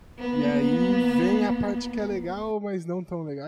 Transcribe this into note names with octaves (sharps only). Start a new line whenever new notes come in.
A#3 B3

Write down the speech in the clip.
E aí vem a parte que é legal, mas não tão legal.